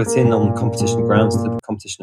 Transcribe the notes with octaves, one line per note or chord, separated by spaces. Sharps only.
A#3
A#2
A#2
A#2
A#2
A#2
A#2
A#2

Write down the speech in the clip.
it in on competition grounds to the Competition